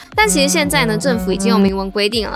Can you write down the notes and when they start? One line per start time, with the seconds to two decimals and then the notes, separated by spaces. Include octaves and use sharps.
0.24 F#3
0.70 E3
1.03 F#3
1.37 G3